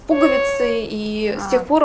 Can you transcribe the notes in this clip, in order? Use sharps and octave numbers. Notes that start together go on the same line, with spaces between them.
C#5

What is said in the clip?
пуговицей, и а. с тех пор